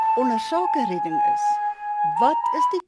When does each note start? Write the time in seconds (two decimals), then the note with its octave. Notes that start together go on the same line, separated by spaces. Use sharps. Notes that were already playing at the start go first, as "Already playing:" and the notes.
Already playing: A5
0.64 G#5
2.16 A#5
2.43 B5